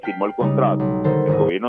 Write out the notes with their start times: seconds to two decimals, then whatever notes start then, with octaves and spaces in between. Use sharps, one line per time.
0.03 G5 A5 F6 B6 C7
0.40 C#3 G3 G#3 D#4
0.79 B1
1.04 D3 D#3 B3 A4 A#4 C5
1.28 D#1 G#1 G#4 A#6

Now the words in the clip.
firmó el contrato, el gobierno